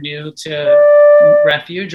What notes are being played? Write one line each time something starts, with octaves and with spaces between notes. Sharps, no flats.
D5